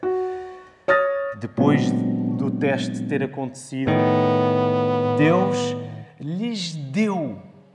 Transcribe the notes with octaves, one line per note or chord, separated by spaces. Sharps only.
F#4
C#5 D#6 F6 A6 A#6
A#2 F#3 G#3 B3 C4 D4
A2 D#3 B3